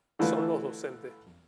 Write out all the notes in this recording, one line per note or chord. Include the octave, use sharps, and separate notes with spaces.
D3 E3 A3 E4 F4 B4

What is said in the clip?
son los docentes.